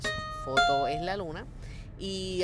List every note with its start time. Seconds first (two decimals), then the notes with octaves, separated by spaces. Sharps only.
0.04 D#5
0.57 F5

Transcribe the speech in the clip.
foto es la luna y